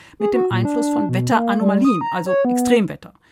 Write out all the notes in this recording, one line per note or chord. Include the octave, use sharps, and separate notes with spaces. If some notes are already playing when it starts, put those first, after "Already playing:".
G#4
F#4
A#2
D4
B2
A#3
G3
D#6
A#5
C#5
B3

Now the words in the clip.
mit dem Einfluss von Wetteranomalien, also Extremwetter.